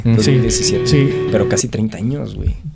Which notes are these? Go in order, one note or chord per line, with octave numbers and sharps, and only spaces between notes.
E2 F#4
F#2
E2 A2
A2 D3
B2 E3
B2 E3
A2 D3
F#2 B2